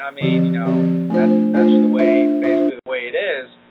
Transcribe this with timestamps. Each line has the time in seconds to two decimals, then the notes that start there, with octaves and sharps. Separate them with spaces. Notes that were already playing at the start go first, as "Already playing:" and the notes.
0.21 D3 F3 C4 G4 D5
0.65 D3 F3 C4 G4 D5
1.10 A3 D4 F4 C5
1.54 A3 D4 F4 C5
1.99 D4 F4 C5 E5
2.44 D4 F4 C5 E5